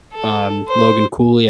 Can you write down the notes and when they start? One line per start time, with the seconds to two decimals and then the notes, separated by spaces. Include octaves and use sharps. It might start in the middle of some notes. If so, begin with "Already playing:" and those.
0.13 A4
0.68 C5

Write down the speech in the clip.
um, Logan Cooley.